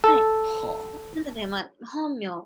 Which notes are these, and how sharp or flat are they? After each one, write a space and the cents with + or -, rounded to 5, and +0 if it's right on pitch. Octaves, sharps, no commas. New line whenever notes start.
A4 -5